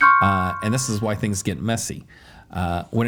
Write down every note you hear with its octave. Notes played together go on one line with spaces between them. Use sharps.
C6 C#6 F6 G6 C#7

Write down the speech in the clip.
uh, and this is why things get messy. Uh, when